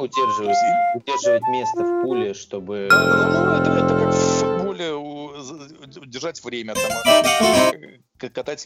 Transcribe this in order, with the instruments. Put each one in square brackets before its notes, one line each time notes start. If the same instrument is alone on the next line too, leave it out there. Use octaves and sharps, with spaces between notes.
[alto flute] C6
F5
B5
D5
A5
A5
F4
F#4
[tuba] F1 [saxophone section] C4 A4 [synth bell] F6
[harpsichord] C5 A5
F5
D#4 G4 D5 E5 B5 D6
G4 D#5 F5 F#5
A3 F4 F#4 A4
C3 C4 D#4 E4 G4